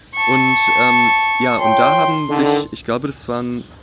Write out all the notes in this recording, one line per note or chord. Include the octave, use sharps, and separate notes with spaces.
A5 C#6
F4 C#5 G5 C6
D3 D#3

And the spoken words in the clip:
Und ähm, ja, und da haben sich, ich glaube, das waren